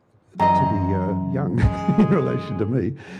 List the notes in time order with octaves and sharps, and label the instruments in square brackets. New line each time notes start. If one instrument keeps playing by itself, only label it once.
[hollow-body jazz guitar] F#2 D#5 [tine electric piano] E3 F#3 C#4 [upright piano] A#5
[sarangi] G#3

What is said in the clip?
to be uh, young in relation to me.